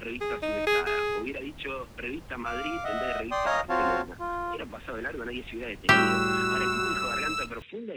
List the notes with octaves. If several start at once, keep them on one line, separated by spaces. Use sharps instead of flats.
G#4
D#4
G#4
G#4
F5 D6
D#5 E5 F#5
D5 G5 C6 D#6
C#5 D#5 F5 G#5 A#5 D#6
C4 F4 F#4 C#5 F5 A5
F4
A2 G3 F#4 G4 E6